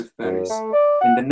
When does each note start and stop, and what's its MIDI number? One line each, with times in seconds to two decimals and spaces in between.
0.23 0.44 42
0.50 0.70 57
0.73 0.98 74
1.01 1.15 78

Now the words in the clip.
of Paris. In the